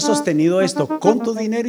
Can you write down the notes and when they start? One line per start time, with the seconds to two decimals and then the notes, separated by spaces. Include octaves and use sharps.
0.02 D4
0.61 C4
0.76 D4
0.90 D#4
1.06 D4
1.20 A#3
1.36 A3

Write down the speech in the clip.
sostenido esto con tu dinero